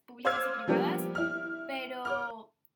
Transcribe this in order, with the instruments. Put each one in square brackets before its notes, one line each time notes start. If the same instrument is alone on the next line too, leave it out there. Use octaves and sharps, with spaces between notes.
[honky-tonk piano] C5 F5 D6 E6 F6 G#6
F3 G3 A#3 B3 D4 G4
E4 F6
C#5 D6 F6